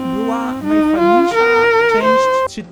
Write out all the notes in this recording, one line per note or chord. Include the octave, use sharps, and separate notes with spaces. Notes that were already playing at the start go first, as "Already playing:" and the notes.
Already playing: C4
D#4
F4
A#4
C5